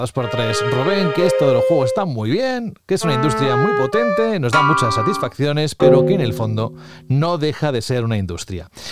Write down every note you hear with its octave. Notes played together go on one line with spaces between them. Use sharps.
G#4 A#4 D#5
C5
A3
G#4
D5
C#4 G4 B5
D#3 B3 F#4 C5 D5 G5